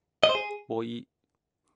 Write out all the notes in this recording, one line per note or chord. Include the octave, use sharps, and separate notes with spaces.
D#5
C5
G#4